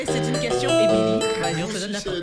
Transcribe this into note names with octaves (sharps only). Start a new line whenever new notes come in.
D#2
D5
B2
E4
A2
A4
G5